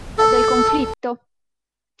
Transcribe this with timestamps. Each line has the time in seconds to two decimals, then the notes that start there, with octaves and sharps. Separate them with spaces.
0.18 A4